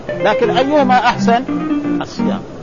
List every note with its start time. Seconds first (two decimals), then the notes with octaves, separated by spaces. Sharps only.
0.08 C3 F3 D5
0.20 C5
0.32 C5
0.43 C3 F3 G#4
0.61 G4
0.79 C3 G3
1.14 C3 G3
1.48 A#2 F3 D4
1.60 D#4
1.70 D4
1.84 A#2 F3 D4
2.19 G3 A#3
2.22 A#2